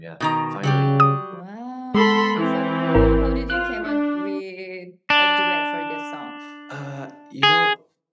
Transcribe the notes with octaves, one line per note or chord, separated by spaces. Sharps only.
B2 D#3 A#5
C#3 F#3 G3 G4
D#6
G#3 A4 B5 C6
E3 C4
G#1 E4 A#4
F4 F#6
D4
D4
G#4